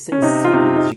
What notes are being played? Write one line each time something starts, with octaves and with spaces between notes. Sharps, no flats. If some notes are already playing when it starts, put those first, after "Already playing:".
C#4
C3 D#4
F4
C3 D#4
D#4